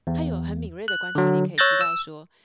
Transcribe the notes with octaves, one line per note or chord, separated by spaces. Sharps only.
E2
F#6
D3 F#3
C#5 E6 F#6 G6 A6 A#6
E6